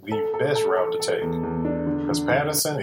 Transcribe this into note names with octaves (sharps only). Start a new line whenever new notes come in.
A4
A4
A4
A4
A4
E2
E2
D4
D3
D3
D3